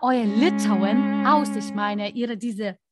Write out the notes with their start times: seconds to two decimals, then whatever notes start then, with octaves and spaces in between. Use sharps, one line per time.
0.21 G#3 C#4